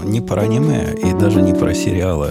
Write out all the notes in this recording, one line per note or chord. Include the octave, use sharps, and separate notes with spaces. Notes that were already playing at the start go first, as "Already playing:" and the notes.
Already playing: F#3
A3
F#3
E4
D4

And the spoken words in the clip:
не про аниме и даже не про сериалы,